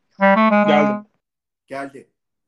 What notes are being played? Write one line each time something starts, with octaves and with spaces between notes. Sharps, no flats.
G3
A3
G#3
G#3